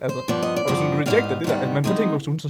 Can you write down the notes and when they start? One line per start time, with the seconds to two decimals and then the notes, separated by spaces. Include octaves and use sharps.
0.09 C5
0.28 G2 F3 B3 D5
0.43 D#5
0.56 D5
0.67 G2 F3 B3
1.06 G#2 D#3 G3 B3 F5
1.44 G#2 D#3 G3 B3
1.84 C3 D#3 G#3 B3 D#4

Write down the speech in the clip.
Altså, og hvis du rejecter det der, altså, man prøver at tænke på, hvis hun så